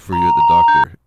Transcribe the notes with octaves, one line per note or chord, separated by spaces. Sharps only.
A#5
A#5
G6